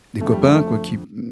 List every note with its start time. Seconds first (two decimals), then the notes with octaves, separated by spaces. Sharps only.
0.21 F2 D3 F3 A3
0.32 G3
0.44 A3